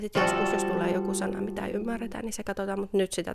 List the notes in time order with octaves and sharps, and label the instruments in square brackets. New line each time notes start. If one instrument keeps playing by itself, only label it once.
[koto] F3 G3 F#4 A4